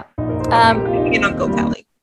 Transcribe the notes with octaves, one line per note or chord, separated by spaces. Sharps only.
A#1 D#4
A#4
A#2
C5
A#1 A#4
C3
G4
F2
F4
F1 D#4
D#2 C4
D#3
D#2
G3
D#3 A#3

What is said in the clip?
Okay, Um, making an uncle tally.